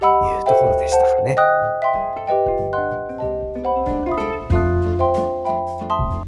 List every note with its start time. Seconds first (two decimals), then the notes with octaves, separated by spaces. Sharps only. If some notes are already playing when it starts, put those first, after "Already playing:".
0.01 G4 D#5 F#5 B5 E6
0.46 A4 C5 E5 G5
0.92 C5 F#5 A5
1.37 D#5 G5 D#6 F#6
1.82 E5 G5 C6
2.27 G4 B4 D#5 G5
2.73 D#5 F#5 C6 F#6
3.18 G4 D#5 A5
3.64 C5 F#5 B5
4.09 E5 B5 D#6
4.54 E5 A5 D#6 F#6
4.99 C5 E5 G5 C6
5.45 E5 G5 B5
5.90 E5 A5 C6 D#6